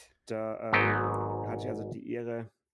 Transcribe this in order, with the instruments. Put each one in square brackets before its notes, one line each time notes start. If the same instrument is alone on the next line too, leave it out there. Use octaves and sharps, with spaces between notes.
[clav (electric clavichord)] G#1 G#2 F#3 B3 D#4 G5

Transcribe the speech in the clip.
Da ähm, hatte ich also die Ehre,